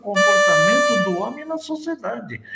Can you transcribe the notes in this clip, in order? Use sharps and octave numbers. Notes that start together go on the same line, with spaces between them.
D5